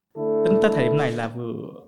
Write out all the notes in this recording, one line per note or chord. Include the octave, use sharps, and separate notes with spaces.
D3 A3 E4 A4